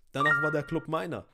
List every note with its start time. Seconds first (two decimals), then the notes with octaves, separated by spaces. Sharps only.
0.20 D6
0.26 A#6
0.31 F6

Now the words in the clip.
Danach war der Club meiner.